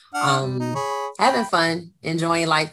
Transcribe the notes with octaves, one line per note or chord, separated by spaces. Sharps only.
D4 F#5 F6
G3
D#4
G#4 C#5 B5
G5 B5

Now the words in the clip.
um having fun, enjoying life.